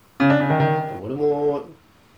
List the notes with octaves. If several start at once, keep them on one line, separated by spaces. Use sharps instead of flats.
C#3
D4
C#3
D#3
D#3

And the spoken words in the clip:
でも俺も